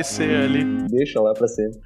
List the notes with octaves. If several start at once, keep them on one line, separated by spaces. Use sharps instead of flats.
G#2 C4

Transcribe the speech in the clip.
esquecer ali. Deixa lá pra sempre.